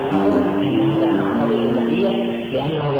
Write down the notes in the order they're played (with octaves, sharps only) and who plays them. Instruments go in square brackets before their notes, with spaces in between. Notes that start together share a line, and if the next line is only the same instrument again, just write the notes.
[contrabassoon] G2
F2
G2
A2
A2
G2
A#2